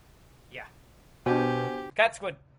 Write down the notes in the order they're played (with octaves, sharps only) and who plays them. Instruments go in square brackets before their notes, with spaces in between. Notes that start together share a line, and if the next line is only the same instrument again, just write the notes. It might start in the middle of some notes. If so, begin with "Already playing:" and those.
[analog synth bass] B2 [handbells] B3 C5 G#5 [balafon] D4 F#4 [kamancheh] G4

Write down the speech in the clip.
Yeah, that's what